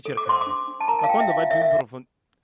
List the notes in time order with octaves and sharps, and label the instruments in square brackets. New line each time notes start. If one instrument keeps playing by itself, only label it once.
[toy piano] A4
D6
C5 C6
D6
D4
D4
A5
A#4 A#5
A5
F5
F4 G5
E5
F4 F5
E5
A#4 E5
E5